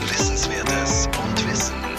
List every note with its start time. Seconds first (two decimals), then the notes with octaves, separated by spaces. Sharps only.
0.21 G4
0.63 C#3
1.15 F#2 A2